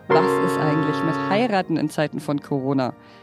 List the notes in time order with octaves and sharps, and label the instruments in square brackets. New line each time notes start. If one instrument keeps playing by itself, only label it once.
[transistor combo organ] C#3 A4 [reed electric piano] F#4 A#4 C6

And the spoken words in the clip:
Was ist eigentlich mit Heiraten in Zeiten von Corona?